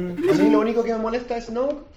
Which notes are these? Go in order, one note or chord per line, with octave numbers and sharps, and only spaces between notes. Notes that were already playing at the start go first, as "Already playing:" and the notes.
D4
F4
G4
D#4
D4